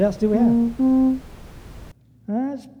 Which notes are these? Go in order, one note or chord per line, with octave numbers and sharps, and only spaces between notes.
A#3
C4